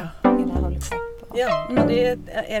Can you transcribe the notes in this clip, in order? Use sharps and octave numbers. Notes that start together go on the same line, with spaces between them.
G3 B3 C4 D4
C#2
A#4
D#5 E5 C6
G#2 E3 F#3 D4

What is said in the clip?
Ja. hela Holy Crap. Och, ja. Mm. och det är, är